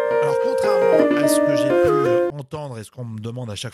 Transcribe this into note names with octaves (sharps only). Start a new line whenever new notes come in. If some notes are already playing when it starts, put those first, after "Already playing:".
Already playing: A#4 C5 D5
A#4
C5
G#4
A#4
D#4
D4 D5
D4
D#4
F4 C5
G#4
F4 C5